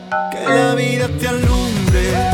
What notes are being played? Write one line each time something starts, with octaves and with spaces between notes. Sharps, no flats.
D#5 G5 A5 E6 F#6
C#3 C#4 A#4 C5 F5 A#6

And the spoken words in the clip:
Que la vida te alumbre,